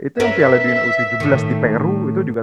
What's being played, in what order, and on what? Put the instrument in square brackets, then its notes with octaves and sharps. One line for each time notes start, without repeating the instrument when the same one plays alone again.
[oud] C#4 A#4 B4 [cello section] E5
[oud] A2 D#3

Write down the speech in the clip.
itu yang Piala Dunia U17 di Peru itu juga